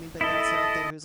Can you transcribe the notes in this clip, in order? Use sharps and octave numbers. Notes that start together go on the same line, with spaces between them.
E4 A4 D#5